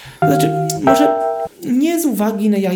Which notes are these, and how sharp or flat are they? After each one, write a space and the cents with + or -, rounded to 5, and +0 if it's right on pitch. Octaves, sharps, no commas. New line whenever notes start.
D#3 +0 G4 -45 F5 +0
A#4 +5 E5 +0 G5 +0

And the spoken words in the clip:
Znaczy, może nie z uwagi na